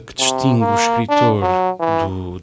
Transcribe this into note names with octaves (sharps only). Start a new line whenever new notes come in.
C3
A#3
D4
F#3
E3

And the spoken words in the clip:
que distingue o escritor do,